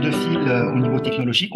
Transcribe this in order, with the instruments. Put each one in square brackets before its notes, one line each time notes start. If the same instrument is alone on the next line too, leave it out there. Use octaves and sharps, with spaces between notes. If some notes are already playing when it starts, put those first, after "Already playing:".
Already playing: [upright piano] B2 E4
G3
G3
D3
A3
A3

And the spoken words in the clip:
de file euh, au niveau technologique.